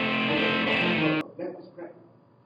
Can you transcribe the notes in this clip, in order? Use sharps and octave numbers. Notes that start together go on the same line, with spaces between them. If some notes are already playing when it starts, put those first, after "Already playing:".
Already playing: A3 C4
D4
A3 C4
A3 C4
F3 A3
D#3